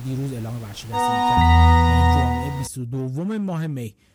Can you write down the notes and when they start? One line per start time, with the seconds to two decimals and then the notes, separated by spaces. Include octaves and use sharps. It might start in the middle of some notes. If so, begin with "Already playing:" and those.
0.93 B3 A#5
1.37 E2 B6